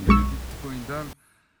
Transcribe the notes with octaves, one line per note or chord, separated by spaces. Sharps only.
B1 G#3 C#6 E6